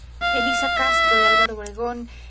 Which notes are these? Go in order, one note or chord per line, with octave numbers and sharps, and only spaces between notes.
F5
E5